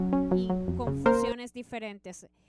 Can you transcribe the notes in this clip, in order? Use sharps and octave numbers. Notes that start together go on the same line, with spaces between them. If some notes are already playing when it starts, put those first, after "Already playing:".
Already playing: F#3 C#4
C#4
F#3
F#3
F2
C#3
A#3 A#4 C5